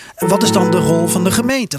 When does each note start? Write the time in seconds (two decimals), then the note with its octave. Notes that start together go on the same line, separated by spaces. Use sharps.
0.22 F#3 A4
0.44 A2 A4
0.56 B4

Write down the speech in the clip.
wat is dan de rol van de gemeente?